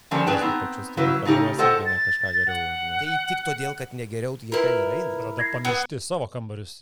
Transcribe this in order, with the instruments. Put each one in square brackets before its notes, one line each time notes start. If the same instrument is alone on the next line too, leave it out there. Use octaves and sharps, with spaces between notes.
[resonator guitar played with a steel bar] D3 F3 G3 A#3 C#4 D4
C#4 G#4 B4 D5 G5 A5
B3 C4 D#4
C#3 F#3 E4 B4
C#3 A3 D#4 G4
F4 A4 C5 D#5 F#5 G5
[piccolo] A6
F#5
[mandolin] E4 A#4 [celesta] F4 B4
[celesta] G#6 A#6 C7
[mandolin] B3